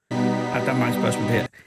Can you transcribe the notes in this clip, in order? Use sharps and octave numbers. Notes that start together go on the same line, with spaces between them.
B2 G3 B3 D#4 B6